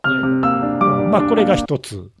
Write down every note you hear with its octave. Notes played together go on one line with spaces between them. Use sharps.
C3 F6
C3
A#3 E6
D4
G3 D6
D4
D4
A#3